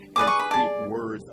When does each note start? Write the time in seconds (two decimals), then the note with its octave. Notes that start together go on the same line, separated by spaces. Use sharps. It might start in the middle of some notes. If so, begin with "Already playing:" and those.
0.16 G#4 B4 D5 D6
0.27 C#6
0.39 B5
0.51 G#4 D5 A5